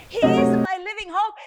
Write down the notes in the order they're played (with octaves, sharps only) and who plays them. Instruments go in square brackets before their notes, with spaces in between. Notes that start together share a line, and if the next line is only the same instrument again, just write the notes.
[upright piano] C3 F#3 A3 D#5
C#5